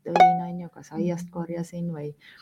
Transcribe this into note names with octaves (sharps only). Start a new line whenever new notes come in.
F#5 G#5